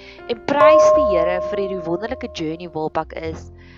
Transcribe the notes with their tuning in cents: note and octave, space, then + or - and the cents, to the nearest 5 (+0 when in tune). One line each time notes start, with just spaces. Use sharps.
D#5 -20 C6 +30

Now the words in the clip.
En prys die Here vir hierdie wonderlike journey waarop ek is.